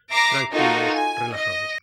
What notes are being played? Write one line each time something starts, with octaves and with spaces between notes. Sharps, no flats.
E5 A#5 D6 A#6 C7 D7
D#4 F4 F#4 A4 A#4
G#5
D#5